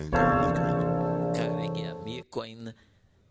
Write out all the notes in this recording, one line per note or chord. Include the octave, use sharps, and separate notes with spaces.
A#1 E2 C3 E3 A4 C5 C#5 F5